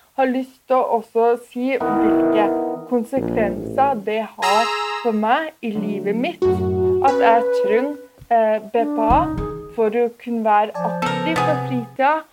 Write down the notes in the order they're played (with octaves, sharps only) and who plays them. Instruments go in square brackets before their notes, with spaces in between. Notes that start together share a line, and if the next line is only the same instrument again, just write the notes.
[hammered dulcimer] D#3 E3 B3 A#4
[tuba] A#1
A1
[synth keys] G#4 A#5 C6 E6
D3 F#3 A3
[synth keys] F#2 A2 [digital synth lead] F#4
[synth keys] C#4 [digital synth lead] B4
[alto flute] D4
[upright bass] C#3 [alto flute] D#4
[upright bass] D#3 [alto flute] G#4
[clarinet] F3 [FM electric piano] D5 G#5 A5
[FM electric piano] C#3 B3 [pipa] A4 A#4
[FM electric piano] C3 [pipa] B3 G#4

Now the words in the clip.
har lyst til å også si hvilke konsekvenser det har for meg i livet mitt. At jeg trenger eh, BPA for å kunne være aktiv på fritida